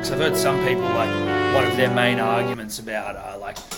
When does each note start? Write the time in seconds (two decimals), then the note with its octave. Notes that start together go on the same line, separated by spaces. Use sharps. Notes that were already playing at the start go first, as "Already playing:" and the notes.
Already playing: A#2 F#3 E4
0.31 E4
0.78 G2 D3 F3 F4
1.26 F#4
1.72 B2 G3 C#4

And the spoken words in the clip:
Because I've heard some people like one of their main arguments about uh, like